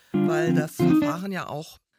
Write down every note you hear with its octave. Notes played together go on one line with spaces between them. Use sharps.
D3 G3 D4 F4
D3 F3 C4
D3 F3 C4 F4
D#4
D4